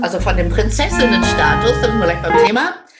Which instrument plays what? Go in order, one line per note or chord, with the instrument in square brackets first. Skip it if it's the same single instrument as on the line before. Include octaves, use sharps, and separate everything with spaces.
[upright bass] G#1
[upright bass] D#3 A#3 [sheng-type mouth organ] F4 A5
[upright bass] G2 [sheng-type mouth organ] G#4 D#5 [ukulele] G#5
[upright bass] C2 D3
[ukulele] G#4 A#4